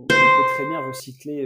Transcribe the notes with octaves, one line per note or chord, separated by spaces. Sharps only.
C5